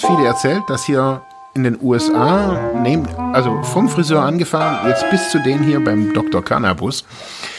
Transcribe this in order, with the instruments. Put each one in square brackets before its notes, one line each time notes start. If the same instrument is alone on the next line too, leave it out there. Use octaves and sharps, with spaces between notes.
[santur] G5 C6
[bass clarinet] D#4
A4
C#2
A#2
A#3
E2
B3
D3
B2
D3
F#3
[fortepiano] D#5 F5 D6 [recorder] G5
[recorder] C#5 [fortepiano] E5
[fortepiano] E4 F4 [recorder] G#5
[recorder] D#4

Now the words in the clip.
viele erzählt, dass hier in den USA, nehmen, also vom Friseur angefangen, jetzt bis zu denen hier beim Dr. Cannabis,